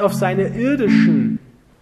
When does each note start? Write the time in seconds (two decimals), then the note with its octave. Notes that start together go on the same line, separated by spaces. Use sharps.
0.07 C#3 F#3 A3
0.86 E3 A3 C#4